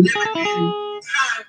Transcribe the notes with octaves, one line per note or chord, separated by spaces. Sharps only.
G#4
A4
E4
G#4